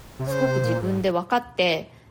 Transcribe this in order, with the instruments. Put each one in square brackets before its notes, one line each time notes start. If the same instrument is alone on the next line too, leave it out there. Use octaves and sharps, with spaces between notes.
[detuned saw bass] C3
[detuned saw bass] C#3 [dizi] C5 C#5
[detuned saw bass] C3
A#2
G#2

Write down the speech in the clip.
すごく自分で分かって